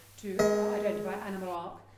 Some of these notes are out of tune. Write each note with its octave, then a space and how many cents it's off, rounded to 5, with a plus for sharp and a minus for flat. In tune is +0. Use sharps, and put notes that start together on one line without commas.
G#3 +0 A#4 +35 D#5 +40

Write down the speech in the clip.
to uh, identify Animal Ark